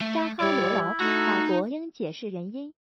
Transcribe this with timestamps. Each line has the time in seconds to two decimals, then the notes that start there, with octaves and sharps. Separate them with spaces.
0.01 A3
0.40 G3 E4 C#5 D5
1.00 A3 D#4 F#4 A#5